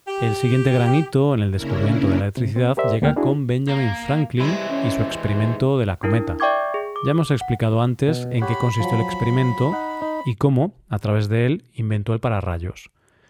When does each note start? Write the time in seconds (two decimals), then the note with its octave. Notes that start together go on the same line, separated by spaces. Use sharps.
0.08 G4
1.55 C#3 A#3 C#4 D4 E4 A#4
2.37 C3
2.56 C4
2.77 G4 A#4 C5 D5 E5
3.02 D2 A#3 G5 F6
3.16 D4 E4 F#4 G#4
3.69 A#3
4.40 C3 E3 G3 G#3 E4
4.70 C#4
5.26 G#2
6.03 D4 E4 A#4
6.40 D5 E5 G5 C#6 D6 G#6
6.74 G#4
6.96 D6
7.41 F#5
8.08 B2
8.42 G4 C#5 F#5 B5
8.80 F3 F#3
9.72 D#4 F#5
10.02 D#4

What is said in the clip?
El siguiente gran hito en el descubrimiento de la electricidad llega con Benjamin Franklin y su experimento de la cometa. Ya hemos explicado antes en qué consistió el experimento y cómo, a través de él, inventó el pararrayos.